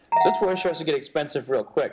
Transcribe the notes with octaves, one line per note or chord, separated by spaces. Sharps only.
E5 F#5 A#5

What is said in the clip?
So that's where it starts to get expensive real quick.